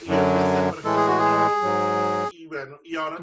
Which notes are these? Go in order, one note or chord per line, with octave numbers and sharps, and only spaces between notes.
F#2 D3 F#3
A2 E3 G#3 A4
G#4
F#4
G#4
G#2 F#3